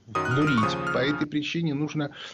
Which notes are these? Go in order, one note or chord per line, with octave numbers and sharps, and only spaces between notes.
F#2 D#3 F#3 D#6
F#6
F6
D#6
F6
C#6
D#2 C#3 F3 D#6
F6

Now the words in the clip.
дурить. По этой причине нужно